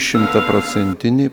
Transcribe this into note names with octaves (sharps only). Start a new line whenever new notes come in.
D3 B3 F5 E6